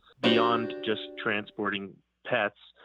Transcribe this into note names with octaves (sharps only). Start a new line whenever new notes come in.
D4 F#4 G4 C5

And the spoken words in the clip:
beyond just transporting pets